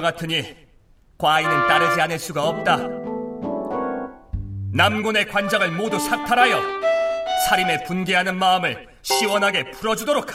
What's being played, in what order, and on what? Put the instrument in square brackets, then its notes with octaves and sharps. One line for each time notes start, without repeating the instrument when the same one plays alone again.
[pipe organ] F4 D5
[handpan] E3 G#3 A3 G4 E5
B3
A3 B3 A4
F#3 G#3 C#4 D4 E4
C4 A#4 B4 C#5 F#5
[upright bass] G2
[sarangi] D5
D4
G4
E5
F#5
[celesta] G4 C5 G5 A#5 C7 F7